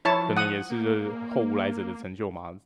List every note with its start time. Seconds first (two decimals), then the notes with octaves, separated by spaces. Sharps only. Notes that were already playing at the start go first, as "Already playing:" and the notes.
0.05 F3 E4 C#5 A5
0.37 F#5 D#6
0.70 A#3